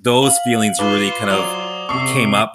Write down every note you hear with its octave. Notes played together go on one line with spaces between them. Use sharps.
F5 F#7
F4 B4 D6 G7
F#3 C5 D5 F#5 D#6
C3 C4 C#6 D#6 E6 C7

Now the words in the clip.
those feelings really kind of came up